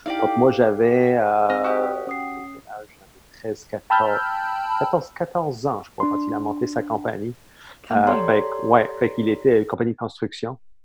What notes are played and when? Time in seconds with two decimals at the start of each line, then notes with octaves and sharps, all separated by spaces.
0.06 D#4 E4 G4 D5 F5
0.19 A4 G5 D6
1.50 C4 D#5 F6
1.64 F#4 G4 D#6
2.07 C#4 D#6 C7
3.90 G5 A5 B5 E6 F6 G6
6.00 D4 C6
8.07 G4 A4 C#5 D5 A#5 C6